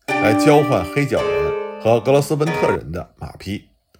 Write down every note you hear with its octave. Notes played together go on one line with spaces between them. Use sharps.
D4 G4 D5 G5
G4 D5
G#3 A4 C5 D5
C#3 B3 D#4 A#4